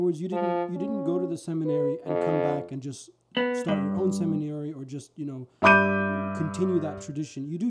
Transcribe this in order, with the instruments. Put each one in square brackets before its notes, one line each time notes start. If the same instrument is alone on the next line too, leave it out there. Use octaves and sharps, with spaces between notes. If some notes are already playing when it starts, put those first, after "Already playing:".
[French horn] F3
C#4
B4
F2
[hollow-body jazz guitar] B3
G2
[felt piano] G2 E5 B5 D6 G6 D#7